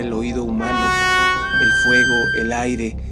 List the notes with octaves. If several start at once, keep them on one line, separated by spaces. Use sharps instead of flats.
F#4
G6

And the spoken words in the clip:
el oído humano. El fuego, el aire,